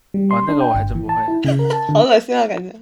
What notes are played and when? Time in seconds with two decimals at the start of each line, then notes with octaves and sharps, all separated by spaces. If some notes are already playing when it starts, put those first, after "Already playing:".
0.14 G3
0.31 C6
0.49 D4
0.61 G5
0.75 G1
0.95 E3
1.09 A5
1.28 E4
1.45 C#3
1.59 A#4
1.73 A5
1.89 D3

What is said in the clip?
哦，那个我还真不会。好恶心啊，感觉。